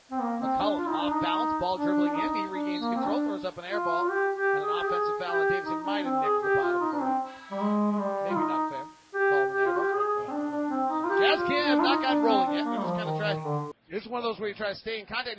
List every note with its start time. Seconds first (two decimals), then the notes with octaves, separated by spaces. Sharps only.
0.11 C4
0.21 A#3
0.40 C4
0.59 D4
0.78 F4
0.89 D#4
1.00 D4
1.11 D#4
1.76 D4
2.07 D4
2.15 D#4
2.53 D4
2.80 A#3
2.95 C4
3.05 D4
3.70 F4
4.02 F4
4.10 G4
4.35 G4
4.61 G#4
4.78 G4
4.87 G#4
5.26 G4
5.64 D#4
5.84 D4
6.04 C4
6.23 G#4
6.43 G4
6.62 F4
6.81 D#4
6.92 D4
7.01 C4
7.51 G3
7.60 G#3
7.92 G#3
7.98 G3
8.30 F4
8.37 D#4
9.14 G4
9.54 G4
9.66 F4
9.78 G4
9.92 G#4
10.28 C4
10.31 D4
10.50 D4
10.70 C4
10.90 D#4
11.04 F4
11.09 G4
11.35 F4
11.62 D4
11.80 F4
11.88 D#4
12.06 D4
12.26 C4
12.45 D4
12.65 A#3
12.77 G3
12.84 F3
13.04 D#3
13.23 D#3
13.43 D3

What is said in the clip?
McCollum off balance, ball dribbling him. He regains control, throws up an air ball, and an offensive foul on Davis. It might have nicked the bottom of the rim. Maybe not fair to call him an air ball. Jazz can't have not gotten rolling yet. They're just kind of trying. It's one of those where you try to stay in contact.